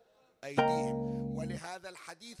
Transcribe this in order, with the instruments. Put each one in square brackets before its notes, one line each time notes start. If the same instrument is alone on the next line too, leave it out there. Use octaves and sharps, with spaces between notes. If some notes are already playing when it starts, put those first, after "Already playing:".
[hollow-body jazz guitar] C#2 A#3 A#4 G5 A#5